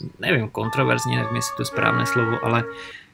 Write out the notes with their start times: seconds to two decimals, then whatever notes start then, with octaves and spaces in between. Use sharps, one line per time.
0.64 A5 D6
1.15 C#5
1.73 C#4 A#4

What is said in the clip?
nevím, kontroverzní, nevím, jestli to správné slovo, ale